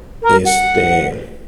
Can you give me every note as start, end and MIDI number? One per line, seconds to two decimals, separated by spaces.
0.22 0.36 70
0.44 1.05 78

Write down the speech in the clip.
este,